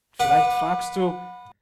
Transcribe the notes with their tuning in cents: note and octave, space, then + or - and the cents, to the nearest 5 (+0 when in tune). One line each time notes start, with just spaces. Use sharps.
B4 +0 F#5 -30 D6 +30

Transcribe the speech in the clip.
Vielleicht fragst du,